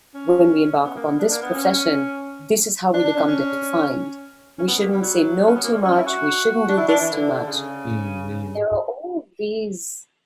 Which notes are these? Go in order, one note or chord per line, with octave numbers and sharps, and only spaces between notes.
C#4
B3
A#3
B3
D4
A#3
B3
C#4
D4
D4
C#4
C#4
C#4
B3
A#3
G3
F#3
C#4
B3
A#3
G3
C#4
E4
F#4
D4
E4
D4
E3
D3
C#3